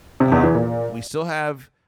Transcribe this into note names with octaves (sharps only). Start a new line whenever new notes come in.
C3
E2
E3
A#2